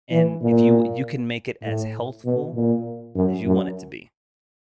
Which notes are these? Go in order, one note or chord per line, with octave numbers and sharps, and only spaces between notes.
E3
A#2
A2
B2
A#2
F#2
F#2